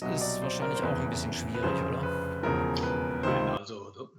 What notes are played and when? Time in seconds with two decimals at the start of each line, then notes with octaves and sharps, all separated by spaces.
0.02 C2 B2 F#3 D#5
0.21 D5
0.42 C5
0.62 A#4
0.75 C5
0.82 F1 E2 C#3 E3 B4
1.55 B4
1.63 F1 F2 C#3 F3 C5
2.03 B4
2.43 E1 E2 C#3 F3 A#4
2.83 B4
3.23 C#2 C3 D#3 C5